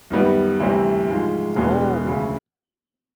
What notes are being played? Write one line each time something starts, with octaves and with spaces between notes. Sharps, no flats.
F#2 D#3 G3 B3
D2 C3 E3 G3 C4
G#2 F3 G#3
E1 E2 B2 G#3 B3
D2 C#3 F#3